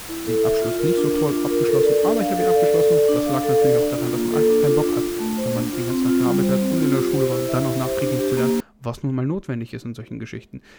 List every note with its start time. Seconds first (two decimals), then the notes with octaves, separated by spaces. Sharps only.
0.09 E4
0.27 A4
0.44 E5
0.62 F4
0.79 A#4
0.97 D4
1.15 D4
1.32 F4
1.50 A#4
1.67 A4
1.85 D5
2.02 D4
2.20 F5
2.37 A4
2.55 D5
2.72 A4
2.91 D5
3.08 D4
3.26 F5
3.43 A4
3.61 D5
3.78 D4
3.96 F4
4.14 A#3
4.32 A4
4.49 D4
4.67 F4
4.85 D4
5.03 F4
5.19 A3
5.37 C5
5.55 D4
5.72 F4
5.90 C4
6.08 F4
6.25 G3
6.43 C5
6.60 C4
6.78 F4
6.96 G4
7.13 C5
7.31 E4
7.49 E5
7.66 G4
7.84 C5
8.01 D4
8.19 G4
8.37 A#3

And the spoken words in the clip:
den Abschluss nicht so toll abgeschlossen, aber ich habe ihn abgeschlossen. Das lag natürlich auch daran, dass man einfach keinen Bock hat, wenn man den ganzen Tag gearbeitet hat und in der Schule war, dann noch nachträglich zu lernen, was nun mal notwendig ist in solchen Geschichten.